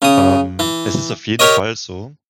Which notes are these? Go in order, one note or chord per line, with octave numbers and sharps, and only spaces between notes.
C#3 D#6
E3
G4 A#4 C#5 D#5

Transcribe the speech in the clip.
Ähm, es ist auf jeden Fall so.